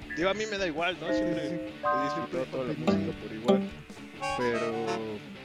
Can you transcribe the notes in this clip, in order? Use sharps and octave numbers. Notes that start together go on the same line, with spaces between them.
G#6 A6 B6
D#4 C5 E5 A#6
D5 F#5 C6 D#6 G6
G2
G3
C#5 G5 G#5
B5
A3 D#5 E5
F#4
F#3 F4 A4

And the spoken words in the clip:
Digo, a mí me da igual, ¿no? Siempre Sí, sí. He disfrutado toda la música mind. por igual. Pero